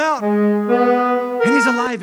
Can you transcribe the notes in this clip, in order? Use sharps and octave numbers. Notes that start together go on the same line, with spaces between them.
G#3
B3
A#4